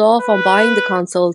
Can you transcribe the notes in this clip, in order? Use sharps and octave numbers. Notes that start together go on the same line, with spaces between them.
B4